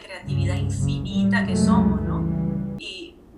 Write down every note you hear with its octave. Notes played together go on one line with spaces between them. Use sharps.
C#2 G2 C#3
F#1 C#3
A2 G3
C#2 F#2 C3 F#3 G#3 A3
C#3 E3 G3